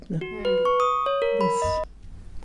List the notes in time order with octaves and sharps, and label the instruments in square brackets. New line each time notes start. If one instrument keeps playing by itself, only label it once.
[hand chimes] F#4
B4
C#6
D#6
C#5
A#4
B5
D#5